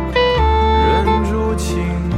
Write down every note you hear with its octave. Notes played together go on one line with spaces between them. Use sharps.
B4
A4
A4